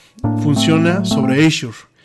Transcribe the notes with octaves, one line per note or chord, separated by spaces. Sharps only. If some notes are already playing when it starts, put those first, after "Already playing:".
A2 A#3 D4
A3 C4
F#3 A3
A3 C4
C4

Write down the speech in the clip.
funciona sobre Azure.